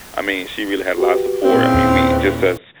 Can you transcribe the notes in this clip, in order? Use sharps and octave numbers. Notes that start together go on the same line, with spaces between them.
F#4 G4 B4
A#2 C#3 E3 C4
D#2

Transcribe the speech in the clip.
I mean, she really had a lot of support. I mean, we just as